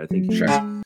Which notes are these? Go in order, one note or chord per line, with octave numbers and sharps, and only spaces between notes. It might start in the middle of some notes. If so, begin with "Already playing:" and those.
F#3
A3
C#3 G#3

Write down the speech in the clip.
I think he's Sure.